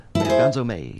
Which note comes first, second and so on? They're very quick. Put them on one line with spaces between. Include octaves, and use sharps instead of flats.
E4 A4 G#4 C5